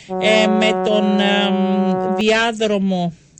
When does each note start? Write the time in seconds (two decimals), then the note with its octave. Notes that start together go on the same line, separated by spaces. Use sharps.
0.11 F#3
0.89 F#3